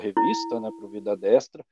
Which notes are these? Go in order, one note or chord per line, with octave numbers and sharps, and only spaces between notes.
E4